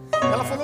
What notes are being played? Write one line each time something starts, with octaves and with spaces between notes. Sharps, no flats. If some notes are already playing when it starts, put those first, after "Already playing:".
D#5
B2 C#5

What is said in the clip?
Ela falou: